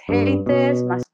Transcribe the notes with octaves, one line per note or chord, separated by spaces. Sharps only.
G2
B2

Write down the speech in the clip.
haters, más